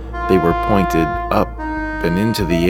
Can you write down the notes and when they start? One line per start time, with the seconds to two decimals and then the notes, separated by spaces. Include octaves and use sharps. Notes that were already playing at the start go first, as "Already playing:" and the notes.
0.13 F4
1.58 D#4
2.50 E5